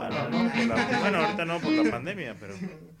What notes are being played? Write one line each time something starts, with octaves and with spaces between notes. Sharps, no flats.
C3
A#3
A#3
G#3
G#3
G3
G#3
D#4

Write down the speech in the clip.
Bueno, no, por la, bueno, ahorita no por la pandemia, pero